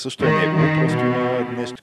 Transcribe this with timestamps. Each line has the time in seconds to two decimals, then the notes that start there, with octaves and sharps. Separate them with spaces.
0.21 D#3
0.55 D#3
0.90 B2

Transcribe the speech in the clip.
също е негово, просто има нещо